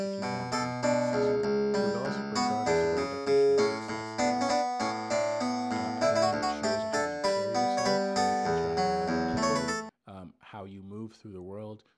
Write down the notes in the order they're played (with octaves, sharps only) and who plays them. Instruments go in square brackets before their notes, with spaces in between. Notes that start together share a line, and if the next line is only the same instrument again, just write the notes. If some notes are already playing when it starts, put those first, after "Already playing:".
Already playing: [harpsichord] G3
B2
B2 A4
B2 D4
C#2
C#2
G3
C#2
B3 F#4
E2 D4
C#3
C#3
A2 C#4
A2
B3 D4
C#4
B3 D4
A2 C#4
A2 D4
B3
A2
D3 E4
E4
F#4
D2
F#4
A3 G4
D3 A4
G3 B4
B3
C#5
G3 B4
B3 A4
E2
F#3
E2
A3
C#5
B4
A4